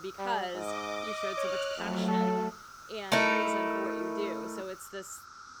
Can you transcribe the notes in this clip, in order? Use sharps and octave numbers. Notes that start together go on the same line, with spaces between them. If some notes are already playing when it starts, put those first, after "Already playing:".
G3
G#2 D#5 D6
C#5 F6 F#6
F2 F#3 A3
A4
A3 D#4 E4 A#4